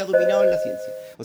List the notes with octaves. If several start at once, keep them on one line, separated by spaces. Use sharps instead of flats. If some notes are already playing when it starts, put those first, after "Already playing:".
C5 D#5